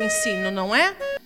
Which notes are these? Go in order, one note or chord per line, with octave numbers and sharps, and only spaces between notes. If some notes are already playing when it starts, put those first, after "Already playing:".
Already playing: D#5
C#5